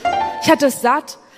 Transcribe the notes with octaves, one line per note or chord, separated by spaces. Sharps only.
F5
G5
A5